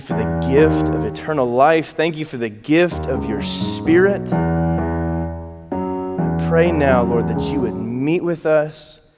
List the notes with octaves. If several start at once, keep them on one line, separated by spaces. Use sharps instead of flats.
E2 E3
D#2 D#3
D#2 D#3
C#2 C#3
F#2
G#2
B1 B2
E2 E3
E2 E3
F#2 F#3
E2 E3
E2 E3
F#2 F#3
E2 E3
C#2 C#3
F#2 F#3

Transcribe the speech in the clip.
for the gift of eternal life. Thank you for the gift of your Spirit. And I pray now, Lord, that you would meet with us,